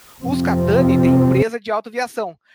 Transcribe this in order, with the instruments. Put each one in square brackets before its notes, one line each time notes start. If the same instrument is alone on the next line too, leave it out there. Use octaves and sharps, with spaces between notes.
[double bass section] F2 C3 F3 C4